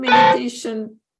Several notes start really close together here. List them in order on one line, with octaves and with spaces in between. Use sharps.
B4 A5 C5